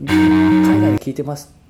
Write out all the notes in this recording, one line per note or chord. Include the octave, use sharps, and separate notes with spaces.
F#2 F#3 D#4
F3
F#2 F#3
F#2 F#3
G#2